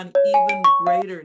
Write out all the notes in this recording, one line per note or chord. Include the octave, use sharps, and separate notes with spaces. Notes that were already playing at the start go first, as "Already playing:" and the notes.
C#5
G#5
D7
C#6
F5